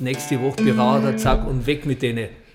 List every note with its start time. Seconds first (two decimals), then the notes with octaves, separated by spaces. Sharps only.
0.14 D3
0.58 A3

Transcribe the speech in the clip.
Nächste Woche Berater, zack, und weg mit denen.